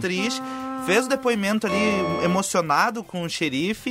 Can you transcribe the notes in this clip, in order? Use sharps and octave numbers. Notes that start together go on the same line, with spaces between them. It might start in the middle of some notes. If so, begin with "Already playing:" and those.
C4
F2 D5 C#6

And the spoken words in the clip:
triste fez o depoimento ali emocionado com o xerife.